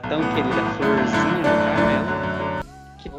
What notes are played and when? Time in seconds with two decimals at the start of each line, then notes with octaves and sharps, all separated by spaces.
0.04 B1
0.19 A2 E3 B3
0.35 B1
0.51 A2 E3 B3
0.66 G1
0.81 F#2 D3 A3 E4
0.97 G1
1.13 F#2 D3 A3 E4
1.29 F#1
1.44 F#2 E3 A3 D4
1.60 F#1
1.76 F#2 E3 A3 D4
1.92 F#2
2.08 D3 F#3
2.23 F#2
2.39 D3 F#3